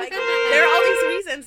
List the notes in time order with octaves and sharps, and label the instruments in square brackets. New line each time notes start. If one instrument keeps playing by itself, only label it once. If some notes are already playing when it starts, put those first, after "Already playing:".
[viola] A#4 C5